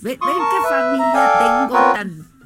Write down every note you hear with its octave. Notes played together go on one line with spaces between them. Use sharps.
F4 C6 C#6 D#6
A#4 A5 C#6
B4 E5
E5 A#5
A4 D5 F5 G5 G#5
B3 C4 F4 A#4 B4 C#5